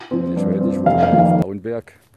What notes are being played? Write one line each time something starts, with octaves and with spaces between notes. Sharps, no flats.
F3 C4
G2
F3 C4
F1 F5
F5
F2 D#3 A#3
F5